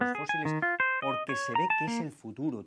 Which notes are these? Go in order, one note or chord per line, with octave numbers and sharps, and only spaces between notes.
B3
G#4
G#5
D#3
F4
C5
D#5
C#5
A#5
A5
A#3